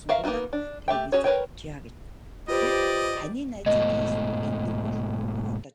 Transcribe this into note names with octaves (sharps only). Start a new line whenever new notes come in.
F#4 A#4 E5 F5
A#3 B3 D#4 E4 F#4
D4
A3 G4 E5 G5
C#4 F#4 G#4 C#5
A#4 B4 C#5 G5
F4 G4 B4 C5 D5 D#5
G#2 B2 A3 D#5